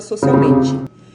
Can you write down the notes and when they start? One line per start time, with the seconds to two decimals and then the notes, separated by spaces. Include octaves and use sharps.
0.23 C#3
0.34 C#3
0.45 C3